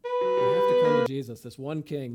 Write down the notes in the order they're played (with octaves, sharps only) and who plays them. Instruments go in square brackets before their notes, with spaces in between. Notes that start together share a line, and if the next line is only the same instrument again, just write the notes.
[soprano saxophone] B4
[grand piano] F#3
G3
G3
B3
A#3